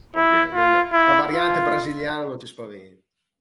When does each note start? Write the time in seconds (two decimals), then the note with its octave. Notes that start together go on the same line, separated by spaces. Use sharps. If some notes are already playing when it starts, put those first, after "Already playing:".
0.16 E4
0.54 F4
0.93 E4
1.31 F4